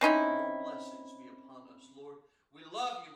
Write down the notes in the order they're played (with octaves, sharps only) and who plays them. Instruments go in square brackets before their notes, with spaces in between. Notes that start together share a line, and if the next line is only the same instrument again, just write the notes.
[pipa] C4 C#4 D#4 E4